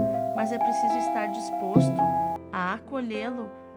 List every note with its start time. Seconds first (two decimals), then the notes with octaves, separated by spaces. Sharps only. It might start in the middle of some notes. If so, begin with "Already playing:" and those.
Already playing: A#2 G#3 C4 E4 E5
0.14 F5
0.36 G5
0.61 G#5
0.83 G#5
1.07 F5
1.53 F5
1.76 C#3 F3 C4 E4 E5
1.99 G#5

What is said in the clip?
mas é preciso estar disposto a acolhê-lo